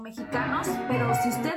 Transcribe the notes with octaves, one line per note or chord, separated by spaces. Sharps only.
G#2
C2 F2 C#3
F#3 A#3 C#4 F#4
C2 C5 C6 C#7 E7
A#4 F#5
C3 A#3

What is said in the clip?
mexicanos, pero si usted